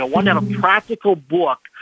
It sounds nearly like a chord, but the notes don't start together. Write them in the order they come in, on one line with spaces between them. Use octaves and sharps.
G#3 G3 B2